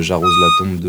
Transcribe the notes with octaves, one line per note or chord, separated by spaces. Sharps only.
D#6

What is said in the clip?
J'arrose la tombe de